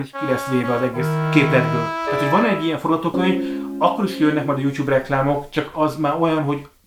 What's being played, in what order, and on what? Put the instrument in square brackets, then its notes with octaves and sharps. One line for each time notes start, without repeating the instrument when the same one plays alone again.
[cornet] C#4
C#4
[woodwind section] D#3 [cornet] E4
[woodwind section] G#4 D5
[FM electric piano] G#3 C#4 F4 C5